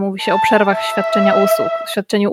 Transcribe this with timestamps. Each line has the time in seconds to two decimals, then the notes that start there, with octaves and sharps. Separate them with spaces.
0.22 A5
0.71 E5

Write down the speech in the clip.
mówi się o przerwach świadczenia usług, świadczeniu